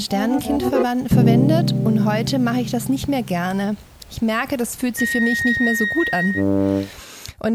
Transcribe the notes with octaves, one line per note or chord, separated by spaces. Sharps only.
C4 G5
B3 D4
D2 A3 B3
E2 A#2 B3 C4 F#4
A#3 F4 F#4 G#4 B4 C5
C3 D#3 G3 A#3
A#6
G2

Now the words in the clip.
Sternenkind verwendet und heute mache ich das nicht mehr gerne. Ich merke, das fühlt sich für mich nicht mehr so gut an. Und